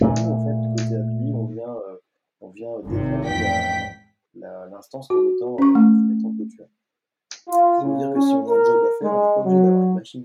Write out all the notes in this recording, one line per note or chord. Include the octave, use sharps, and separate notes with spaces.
A#2 A3
G#1 C3
A1 F2 G#2 G5 B6
F#4
C#4 C#6
A3
F4
C#3
C#4
A#4
G#3
F#3